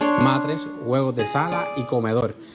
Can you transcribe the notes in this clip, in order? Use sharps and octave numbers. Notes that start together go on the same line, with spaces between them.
D4 C#5 C6
G#4
D5